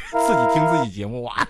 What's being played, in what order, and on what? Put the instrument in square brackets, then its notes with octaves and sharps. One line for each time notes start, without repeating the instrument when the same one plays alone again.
[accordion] E4 A#4 F5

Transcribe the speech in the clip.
自己听自己节目，哇！